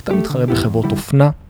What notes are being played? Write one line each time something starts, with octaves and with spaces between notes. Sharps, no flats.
A3 G4
D3
B3 E4 G4
E2
D3 G3 E4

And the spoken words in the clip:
אתה מתחרה בחברות אופנה,